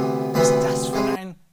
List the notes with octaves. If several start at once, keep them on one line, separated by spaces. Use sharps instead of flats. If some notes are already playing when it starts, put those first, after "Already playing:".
Already playing: D2 C3 E3 B3
D2 C3 E3 B3 B4
C3 E3 G#3